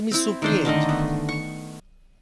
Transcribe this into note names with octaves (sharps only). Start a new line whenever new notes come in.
C4 E4
D#3 D4 C5
D3 D#3 A3 D#5
B3
C#6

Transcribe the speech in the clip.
me surpreende, Felipe.